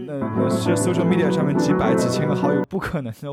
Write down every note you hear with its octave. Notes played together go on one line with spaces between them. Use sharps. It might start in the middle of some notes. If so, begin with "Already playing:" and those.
A2
F#3 A3 C4
A2
E3 B3 D4
C3
E3 A3 E4
F#3
B3 E4
C3
E3 A3 D4
F#3
A3 C4 E4
B2
G3 B3
F#3
B3 D4